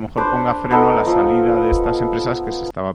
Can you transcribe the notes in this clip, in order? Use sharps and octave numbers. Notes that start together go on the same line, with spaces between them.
D4 B4 C5 D5
B3 D#4 A4 A#4
F3